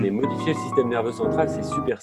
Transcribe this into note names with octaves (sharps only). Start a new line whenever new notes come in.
A2 F#3 B3 D4 B5
C6
C6
C#6
E2 C3 D#3 G#3
D6